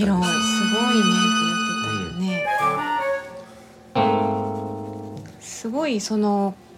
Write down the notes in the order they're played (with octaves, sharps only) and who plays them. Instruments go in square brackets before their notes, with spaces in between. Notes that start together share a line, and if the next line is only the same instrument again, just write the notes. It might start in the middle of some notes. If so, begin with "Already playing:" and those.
[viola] A3 [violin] D#6 F#6
[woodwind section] D5
C5 D#5 G#5
A#2 D3 F#3 C4 A4 D6
D4 A#5
C#5
[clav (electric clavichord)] G#2 A3 A#3 C4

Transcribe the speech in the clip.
広いすごいねって言ってたよね、すごいその